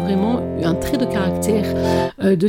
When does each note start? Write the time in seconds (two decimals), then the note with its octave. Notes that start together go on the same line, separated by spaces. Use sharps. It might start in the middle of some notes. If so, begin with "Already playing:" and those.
Already playing: F2 F3 G5
0.29 C3
0.67 F3
1.06 F2
1.45 C3
1.83 F3 A5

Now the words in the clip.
vraiment un trait de caractère de